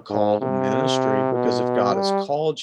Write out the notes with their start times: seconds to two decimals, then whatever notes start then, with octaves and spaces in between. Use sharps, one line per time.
0.10 G#2
0.41 C3
1.33 B2
1.93 G3